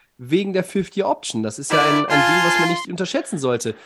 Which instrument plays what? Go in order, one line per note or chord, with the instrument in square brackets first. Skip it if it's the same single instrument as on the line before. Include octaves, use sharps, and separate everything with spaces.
[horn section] D#3 E4 [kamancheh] D5
[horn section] F4 [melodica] F5 G#5 A5 [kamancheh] C6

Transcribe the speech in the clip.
wegen der 50-Option. Das ist ja ein, ein Ding, was man nicht unterschätzen sollte.